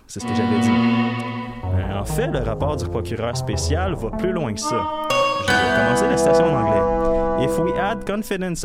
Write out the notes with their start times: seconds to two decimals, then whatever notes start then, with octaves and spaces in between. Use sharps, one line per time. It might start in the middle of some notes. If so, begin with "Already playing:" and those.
0.20 A#2 B3 F#4
1.63 F#2
1.83 A1
2.10 D#3
2.34 G#1
2.60 F2
3.33 C3
3.53 E2
3.87 D1
4.13 A3
4.64 D#4
5.10 C#5
5.48 C2 E3 B3 B4 G6